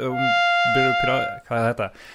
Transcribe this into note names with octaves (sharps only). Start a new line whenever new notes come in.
F5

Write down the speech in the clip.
Om, pirat hva heter det?